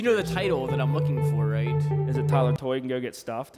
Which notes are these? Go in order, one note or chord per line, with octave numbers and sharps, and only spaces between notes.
C2 C3 E3 G4
B4
F#2 D3 A4
B4
F#2 D3 A4
F#2 D3 A4
G4
F#2 D3 A4
B4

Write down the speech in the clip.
You know the so- title that I'm looking for, right? Is it Tyler Toy can go get stuffed?